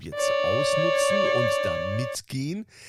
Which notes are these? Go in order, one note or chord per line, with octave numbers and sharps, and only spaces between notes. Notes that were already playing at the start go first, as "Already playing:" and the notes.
C#5 D5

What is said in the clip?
jetzt ausnutzen und da mitgehen?